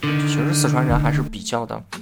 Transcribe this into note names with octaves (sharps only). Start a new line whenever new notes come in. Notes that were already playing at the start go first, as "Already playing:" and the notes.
D3 D#3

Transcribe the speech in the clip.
其实四川人还是比较的，